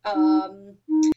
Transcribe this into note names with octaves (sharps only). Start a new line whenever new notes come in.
D#4
D#4